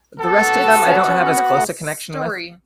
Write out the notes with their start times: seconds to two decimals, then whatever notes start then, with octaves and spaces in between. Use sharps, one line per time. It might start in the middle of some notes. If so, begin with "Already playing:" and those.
0.19 B3 F#4 A4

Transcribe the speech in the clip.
The rest of It's them I don't have as close a connection with.